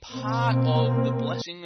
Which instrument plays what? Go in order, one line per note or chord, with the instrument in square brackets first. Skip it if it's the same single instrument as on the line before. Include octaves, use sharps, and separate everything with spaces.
[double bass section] B2 A#3 C4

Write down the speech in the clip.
part of the blessing